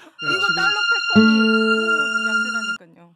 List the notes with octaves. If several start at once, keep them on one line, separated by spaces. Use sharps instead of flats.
F6
A3